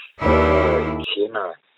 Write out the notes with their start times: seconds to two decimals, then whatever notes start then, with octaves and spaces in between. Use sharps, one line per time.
0.21 D#2 E4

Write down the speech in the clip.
uh, ensina